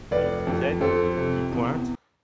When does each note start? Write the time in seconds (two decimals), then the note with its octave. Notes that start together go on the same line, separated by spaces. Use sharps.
0.11 F1 B4 D5
0.47 F2
0.81 F2 A4 C5
1.17 C3
1.51 E2